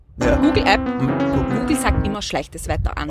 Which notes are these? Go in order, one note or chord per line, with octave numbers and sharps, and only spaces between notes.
G2 E3 C4 D4
C4 D4
C4
B3
F#2 C#3 E3 C4
C#4
C4
B3
C4
D#3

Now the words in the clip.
ja. Google App, Hm, Google. Google sagt immer schlechtes Wetter an.